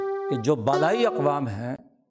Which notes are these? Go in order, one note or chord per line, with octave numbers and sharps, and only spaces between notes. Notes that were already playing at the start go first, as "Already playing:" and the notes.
Already playing: G4
F#4